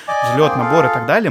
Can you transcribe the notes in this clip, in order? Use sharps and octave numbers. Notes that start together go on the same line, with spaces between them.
D5 D#5 G#5 D6
A#3 C4 G#4 G5
F4 G#4 A4 F5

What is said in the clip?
взлет, набор и так далее.